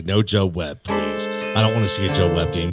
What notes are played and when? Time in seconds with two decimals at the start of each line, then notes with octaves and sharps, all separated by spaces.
0.88 G#3 D4 A4 C5 B5
1.41 D#5
2.08 D3 A#3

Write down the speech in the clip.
No Joe Webb, please. I don't want to see a Joe Webb game.